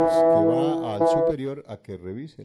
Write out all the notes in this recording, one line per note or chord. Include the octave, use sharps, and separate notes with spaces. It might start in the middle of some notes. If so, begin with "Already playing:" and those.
Already playing: E3
E3